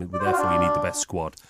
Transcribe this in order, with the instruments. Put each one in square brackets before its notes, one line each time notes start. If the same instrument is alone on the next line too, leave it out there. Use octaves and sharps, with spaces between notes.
[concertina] D5
C5
F#4
F4
D4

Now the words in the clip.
and Therefore, you need the best squad.